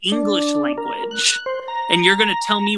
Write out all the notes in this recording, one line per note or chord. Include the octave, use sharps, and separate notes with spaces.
D4
A#4
F#6
C5
A#5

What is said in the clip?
English language and you're going to tell me